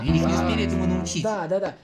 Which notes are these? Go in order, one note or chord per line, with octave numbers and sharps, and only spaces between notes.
E2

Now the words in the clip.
Да, и их не а, успели этому научить. Да, да, да.